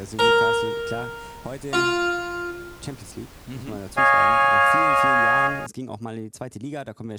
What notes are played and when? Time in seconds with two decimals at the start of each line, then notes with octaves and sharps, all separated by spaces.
0.19 A#4
1.73 F4
3.97 C#5 D#5 F5 G#5